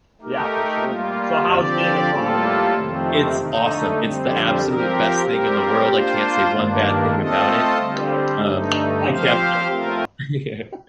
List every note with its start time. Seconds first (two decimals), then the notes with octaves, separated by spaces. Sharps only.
0.21 A3 D#4 G4 A#4
0.85 G3 A#3 F4
1.47 D3 F3 C4 G4 D5
2.10 A2 G3 A#3 F4 A4
2.73 F2 C3 D#3 A3 C4
3.37 D3 A3 D#4
3.99 F2 D3 G3 C4
4.62 F3 C4 G4 A#4
5.25 G3 C4 G4 A#4
5.89 A#3 D4 F4 C5
6.52 G2 D#3 A#3 D4
7.15 A3 C4 F4 A4 D#5
7.78 D3 G3 C4
8.41 G2 D3 A3 D#4
9.04 F3 C4 G4 C5 F5
9.67 A3 C4 F4 A#4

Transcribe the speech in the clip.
Yeah, for sure, man. So how's being a father? It's awesome. It's the absolute best thing in the world. I can't say one bad thing about it. Right. Um, I can't, but you know.